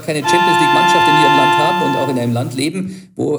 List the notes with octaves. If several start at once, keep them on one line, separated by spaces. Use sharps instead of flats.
F4 A5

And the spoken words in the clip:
keine Champions League Mannschaft in ihrem Land haben und auch in einem Land leben, wo